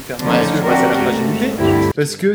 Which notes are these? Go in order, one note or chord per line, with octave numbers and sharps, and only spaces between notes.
D3 F3 A3 C#4 D#4
C4 D4 F#4 G4 A#4
G#2 A3
D2 G2 D3 C4 E4 G4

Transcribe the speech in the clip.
fermer Ouais, les yeux vois, face à la je- fragilité, je je que parce que